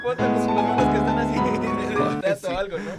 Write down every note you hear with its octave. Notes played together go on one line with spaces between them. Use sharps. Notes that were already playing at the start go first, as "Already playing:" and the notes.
Already playing: G#6
A2 G#3 B3
A5
G#5
F#5
D2 D3 G#3 B3 G#5
A5
G#2 F#3 B3 B5
C#6
D3 A3 D6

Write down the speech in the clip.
foto como los Claro. monos que están así de, estatua o algo, ¿no?